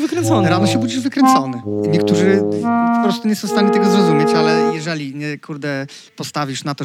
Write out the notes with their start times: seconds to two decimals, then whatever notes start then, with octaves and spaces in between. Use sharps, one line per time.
0.16 A2
1.21 C4
1.65 G#2
2.58 A#3
3.47 A#3 G#4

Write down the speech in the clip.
wykręcony. Rano no. się budzisz wykręcony. Niektórzy po prostu nie są w stanie tego zrozumieć, ale jeżeli nie, kurde, postawisz na to,